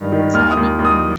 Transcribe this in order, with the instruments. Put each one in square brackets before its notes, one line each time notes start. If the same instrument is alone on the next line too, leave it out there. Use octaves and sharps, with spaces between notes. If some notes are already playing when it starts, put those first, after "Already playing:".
Already playing: [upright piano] G2 D#3
D#3
D#2 F6
D#6
D#2
D#2
D#6